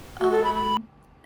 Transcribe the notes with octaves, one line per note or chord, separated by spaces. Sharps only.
F#4
A4
B5
B5